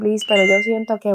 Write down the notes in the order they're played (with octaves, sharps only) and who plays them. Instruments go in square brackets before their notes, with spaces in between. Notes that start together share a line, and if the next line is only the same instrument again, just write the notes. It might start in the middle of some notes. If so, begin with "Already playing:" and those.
[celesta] F#7
F7
C7